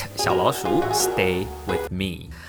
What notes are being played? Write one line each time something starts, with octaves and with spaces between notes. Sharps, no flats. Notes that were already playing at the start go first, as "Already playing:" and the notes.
G#4
F#4 A#4
F4 G#4
F#4
G#4
F#4 A#4
G#4 B4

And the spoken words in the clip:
小老鼠 Stay with me。